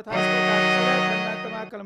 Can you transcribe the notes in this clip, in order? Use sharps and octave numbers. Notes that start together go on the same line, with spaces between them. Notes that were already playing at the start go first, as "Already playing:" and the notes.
D#3 F#3 D#5